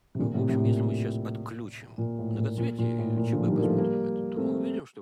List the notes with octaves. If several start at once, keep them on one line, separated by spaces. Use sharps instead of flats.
C3
A#2 D3
A2 C3
A2 C3
A#2
A#2
A2
A#2
A#2
A#2
A2
A#2
D3 F3
D#3 G3
A#3
F3 A3
G3 A#3
A3 C4